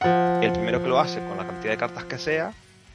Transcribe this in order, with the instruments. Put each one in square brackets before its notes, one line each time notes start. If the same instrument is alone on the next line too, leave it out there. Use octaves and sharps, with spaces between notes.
[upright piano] F3 F#5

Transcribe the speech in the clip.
El primero que lo hace con la cantidad de cartas que sea,